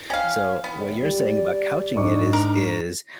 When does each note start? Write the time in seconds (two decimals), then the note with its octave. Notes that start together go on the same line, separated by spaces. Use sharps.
0.10 C#4 F5 G5
0.64 B3
1.02 G3 D5
1.96 G#2 D4 C#6 D6
2.33 A#4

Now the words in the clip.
So mm-hmm. what you're saying about couching it is is